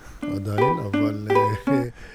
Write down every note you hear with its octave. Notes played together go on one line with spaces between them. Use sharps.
D4
G4 B4
D4
G4
B4
C#4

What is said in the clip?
עדיין, אבל אה,